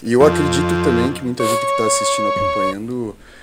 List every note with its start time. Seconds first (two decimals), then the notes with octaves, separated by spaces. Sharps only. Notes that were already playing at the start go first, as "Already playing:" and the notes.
0.20 F2
1.40 C#5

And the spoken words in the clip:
E eu acredito também que muita gente que está assistindo, acompanhando